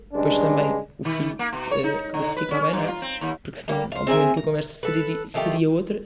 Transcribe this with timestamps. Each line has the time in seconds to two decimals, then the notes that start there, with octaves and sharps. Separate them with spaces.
0.13 G2 C#3 G#3 D4
1.05 D#3
1.39 A#3
1.53 B2
1.71 C#5
1.84 D#4
2.14 D3
2.37 B4
2.51 C#4
2.73 G2
2.88 F4
3.02 C4
3.21 D#2
3.68 G3 A#3 F#4 G4
3.92 C5 F5
4.07 C4 G#4 A#4 E5
4.37 A#5
4.83 A4 B4
5.34 D#3 F3 A3 G4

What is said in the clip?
pois também o filho uh, acabou por ficar bem, não é? Porque senão, obviamente, que a conversa seria, seria outra.